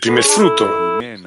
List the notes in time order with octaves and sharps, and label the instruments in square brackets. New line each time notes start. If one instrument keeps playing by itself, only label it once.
[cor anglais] B3 [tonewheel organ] A4
[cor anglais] C#4
[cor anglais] D4 [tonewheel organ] G#4
[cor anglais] E4 [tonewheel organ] A4
[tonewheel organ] A4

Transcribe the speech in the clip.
primer fruto,